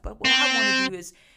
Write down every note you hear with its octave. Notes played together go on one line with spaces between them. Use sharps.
C4